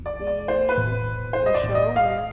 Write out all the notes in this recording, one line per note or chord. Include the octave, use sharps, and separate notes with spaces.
D5
D5
C5
B4
C5
D#5
D5
D#5
F5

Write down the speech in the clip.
E no chão, né?